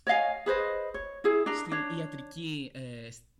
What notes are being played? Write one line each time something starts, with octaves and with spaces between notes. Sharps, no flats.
C#5 D#5 F5 G#5
G#4 B4 C5 D#5
C#5
E4 G#4
D4 A#4
D4 C#5